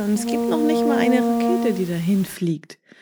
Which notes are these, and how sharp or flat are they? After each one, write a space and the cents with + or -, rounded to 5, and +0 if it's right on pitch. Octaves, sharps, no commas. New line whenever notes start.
A#3 +5